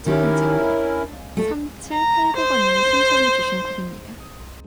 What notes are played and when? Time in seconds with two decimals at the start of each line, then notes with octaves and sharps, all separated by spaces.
0.06 D#3 C#4 E4 G4 A#4
0.70 D4
1.37 A3 A4
1.92 A#5
2.36 C5